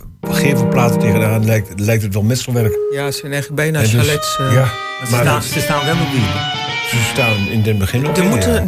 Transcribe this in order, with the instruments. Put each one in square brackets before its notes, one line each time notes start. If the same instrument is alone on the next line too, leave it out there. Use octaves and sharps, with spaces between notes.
[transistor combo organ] E3 G3 A#4
[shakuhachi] G#4
[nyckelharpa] D#5
G4
[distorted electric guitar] D4
F#5
C#3
C#3
D3
F#5
A4
A#4
A#2
B4
[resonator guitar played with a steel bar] C#3
[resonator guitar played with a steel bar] G3 C4 [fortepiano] A4 A#4 D5
[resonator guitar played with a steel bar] G#4 E5